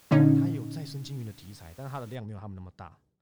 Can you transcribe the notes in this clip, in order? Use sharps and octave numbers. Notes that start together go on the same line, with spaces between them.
A#2 D3 C#4 D#4